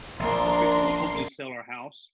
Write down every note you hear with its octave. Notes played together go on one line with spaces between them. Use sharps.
A#1 D4 A#4 F5 C6